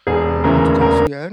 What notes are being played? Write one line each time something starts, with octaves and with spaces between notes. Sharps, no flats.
E1 G#4
D2 C#3 E3 A#4
E1 A#4